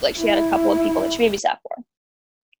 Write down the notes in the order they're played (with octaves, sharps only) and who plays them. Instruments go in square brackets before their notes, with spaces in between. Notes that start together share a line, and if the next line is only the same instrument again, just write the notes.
[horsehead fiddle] E4